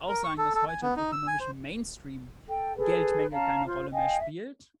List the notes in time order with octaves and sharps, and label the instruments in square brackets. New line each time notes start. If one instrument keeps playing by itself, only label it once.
[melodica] A#4
C#6
A4
A4
G#5
B3
D#4
E6
G#5
C5
[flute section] A4 G5
G#4 A4 B4
C#4 F5 A5 A#5
F4 C5
D#5 F5 G5 G#5
E5